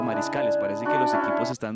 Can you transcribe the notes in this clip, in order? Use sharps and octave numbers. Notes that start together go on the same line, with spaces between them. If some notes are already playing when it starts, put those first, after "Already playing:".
Already playing: C#3 G#3 E4 G#4
D4
D4 F#4
C#4 E4